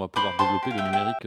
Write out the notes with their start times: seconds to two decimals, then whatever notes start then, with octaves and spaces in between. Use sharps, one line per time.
0.16 C5 B5 D6
0.39 C5 A5 C6
0.63 G4
0.71 F5
0.78 E5 G5
0.85 G4
0.93 E5 G5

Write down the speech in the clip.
va pouvoir développer le numérique